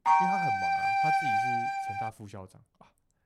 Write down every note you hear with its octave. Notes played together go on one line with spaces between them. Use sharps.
G5 A#5 C#6